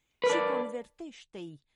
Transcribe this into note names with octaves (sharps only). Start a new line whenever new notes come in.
D4 A#4 B4 D5